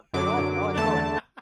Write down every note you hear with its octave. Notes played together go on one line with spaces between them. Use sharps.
F#2 D3 F#3 D6
E2 D3 A3 A5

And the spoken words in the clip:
No, no, no, es como,